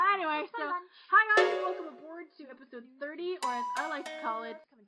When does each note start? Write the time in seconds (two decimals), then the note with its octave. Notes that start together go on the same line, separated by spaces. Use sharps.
1.37 F#4 G#4 B4 C#5 D5 F5
3.42 B5
3.77 F#5
4.06 D#4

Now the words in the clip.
Anyway, so hi guys, welcome aboard to episode 30, or as I like to call it,